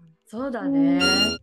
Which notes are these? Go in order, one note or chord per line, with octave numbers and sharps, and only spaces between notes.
C#4
E2 F6